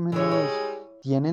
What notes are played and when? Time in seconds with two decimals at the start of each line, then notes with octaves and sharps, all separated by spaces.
0.12 D3 G3 G#3 E4 G#4 C#5
0.31 C#5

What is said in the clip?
menos tiene